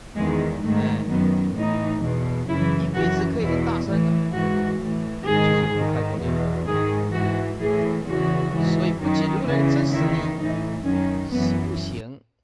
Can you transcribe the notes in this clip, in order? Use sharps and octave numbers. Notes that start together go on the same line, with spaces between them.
E2 D#3 G#3
G#2 D#3 A3
F#2 D#3 B3
A2 E3 D#4
E2 B2
F#2 C#3 E3 E4
F#2 E3 F#4
E2 B2 E4
A2 E3
G#2 E3 F#4
A2 E3
G#2 D#3 G#4
G#2 D#3
E2 B2
G#2 D#3 G#4
G#2 E3 F#4
A2 E3 G#4
E2 C#3 E3 F#4
G#2 E3
F#2 D#3
E2 C#3 E3
E2 D#3 E4
A2 E3 D#4
F#2 D#3 C#4
F#2 E3 B3